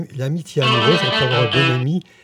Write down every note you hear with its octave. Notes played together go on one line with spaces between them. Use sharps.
A3
G3
A3
G3
G3
A3
D3
E3